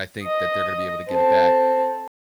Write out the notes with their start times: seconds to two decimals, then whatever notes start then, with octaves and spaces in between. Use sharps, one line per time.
0.23 D#5 D#6
1.08 C4 A4